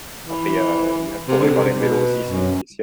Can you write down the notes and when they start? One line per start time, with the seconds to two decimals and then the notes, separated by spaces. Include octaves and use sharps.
0.25 E3
1.28 C3
1.39 D3
1.51 C3
1.79 B2
2.29 F#2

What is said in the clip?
Après, il y a, il y a pour réparer le vélo aussi s'il si y